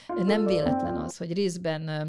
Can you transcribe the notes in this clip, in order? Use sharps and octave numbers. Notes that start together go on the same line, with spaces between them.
F4
A4
D5
C4
F4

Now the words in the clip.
Nem véletlen az, hogy részben